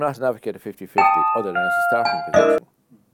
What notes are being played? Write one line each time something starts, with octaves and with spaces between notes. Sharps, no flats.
G5 A5 D#6
F5
G#5
G#3 D4 E4 A#4 D#5 E5